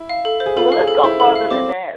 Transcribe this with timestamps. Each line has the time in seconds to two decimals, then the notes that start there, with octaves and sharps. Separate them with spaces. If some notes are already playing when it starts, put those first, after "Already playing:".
Already playing: E4
0.09 F5
0.25 A4
0.40 C5
0.46 G#4
0.56 F4 A4
0.72 F5
0.80 G#4
0.88 A4
1.04 E4 C5
1.20 A4
1.27 E4
1.35 F5
1.51 C4 D6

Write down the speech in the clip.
Well, let's go further than that.